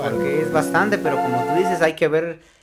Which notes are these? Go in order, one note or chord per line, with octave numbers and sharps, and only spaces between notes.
F#3 F4 B4
C#4
A4 F5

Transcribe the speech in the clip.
Porque es bastante, pero como tú dices, hay que ver